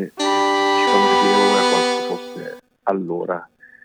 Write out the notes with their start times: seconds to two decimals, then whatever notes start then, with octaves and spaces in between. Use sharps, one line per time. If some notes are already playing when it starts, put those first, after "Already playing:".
0.20 D4 G4 B5
0.87 B3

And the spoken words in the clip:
eh, ci fanno capire ora quanto fosse allora